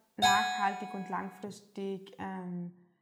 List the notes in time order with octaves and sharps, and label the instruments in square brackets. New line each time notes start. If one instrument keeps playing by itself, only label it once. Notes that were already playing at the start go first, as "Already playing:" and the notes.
[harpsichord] F#5 G#5 B5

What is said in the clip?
nachhaltig und langfristig ähm,